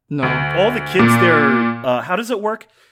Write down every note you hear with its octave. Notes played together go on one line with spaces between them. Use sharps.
D2
A#2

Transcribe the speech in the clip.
No, All the kids there. Uh, how does it work?